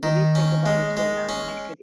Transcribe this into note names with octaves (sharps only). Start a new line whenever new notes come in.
D#3
C#4
G#3
G#3
C#4